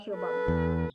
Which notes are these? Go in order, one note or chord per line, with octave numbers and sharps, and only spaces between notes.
A4 B4
E2